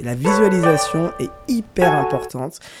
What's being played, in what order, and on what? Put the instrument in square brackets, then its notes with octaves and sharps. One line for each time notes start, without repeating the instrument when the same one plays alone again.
[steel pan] A4 B4 C#5
D5 G5
F#4 A4 G#5